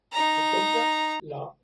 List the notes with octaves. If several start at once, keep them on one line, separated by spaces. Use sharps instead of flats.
D#4 A#5